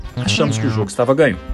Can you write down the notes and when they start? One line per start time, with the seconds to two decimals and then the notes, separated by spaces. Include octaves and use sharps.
0.17 B2
0.27 G#2
0.37 A3
0.48 A2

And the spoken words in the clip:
achamos que o jogo estava ganho